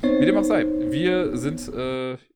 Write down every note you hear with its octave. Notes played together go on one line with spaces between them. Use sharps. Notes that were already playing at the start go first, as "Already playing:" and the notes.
B3 C4 D#4 C5 C#5